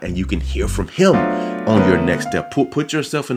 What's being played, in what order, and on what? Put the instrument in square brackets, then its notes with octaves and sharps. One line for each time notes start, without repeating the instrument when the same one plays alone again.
[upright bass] C2
F#1
[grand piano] F#3 A3 B3 D4 F4 C5
D3 A3 B3 C#4 A#4 B4
F5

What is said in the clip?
and you can hear from Him on your next step. Put put yourself in